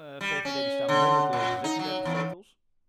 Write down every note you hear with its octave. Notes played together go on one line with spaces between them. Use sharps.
G3
C#4
D3
A#2
D#4
F#3
E2